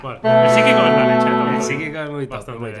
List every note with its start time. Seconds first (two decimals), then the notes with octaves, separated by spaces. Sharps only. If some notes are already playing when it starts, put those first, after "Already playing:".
0.24 B2 A3